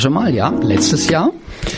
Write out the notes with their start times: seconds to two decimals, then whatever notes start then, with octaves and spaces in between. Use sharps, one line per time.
0.20 F#2
0.49 D#3 A#3 C#4 E4
0.79 F#2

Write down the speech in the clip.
schon mal, ja, letztes Jahr